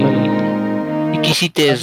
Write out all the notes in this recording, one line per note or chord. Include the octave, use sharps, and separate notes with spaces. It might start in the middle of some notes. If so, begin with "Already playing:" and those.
Already playing: A#2 G#3 C4 D#4 A#4
D#3 A#3 D#4